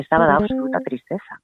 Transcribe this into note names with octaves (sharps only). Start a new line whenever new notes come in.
A#3
G3
G#3
C4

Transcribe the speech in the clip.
estaba da absoluta tristeza.